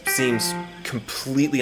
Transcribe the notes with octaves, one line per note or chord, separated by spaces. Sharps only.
G4
D#4
F3